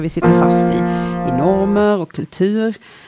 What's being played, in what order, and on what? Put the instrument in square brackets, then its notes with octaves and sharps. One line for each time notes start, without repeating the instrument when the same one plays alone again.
[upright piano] F3 A#3 F4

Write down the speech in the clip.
vi sitter fast i, i normer och kultur.